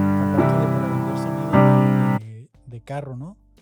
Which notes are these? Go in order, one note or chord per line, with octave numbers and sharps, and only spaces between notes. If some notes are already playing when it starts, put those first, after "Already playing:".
Already playing: G2 D3 G3
C3 E3 G3 E4
C3 G3 D4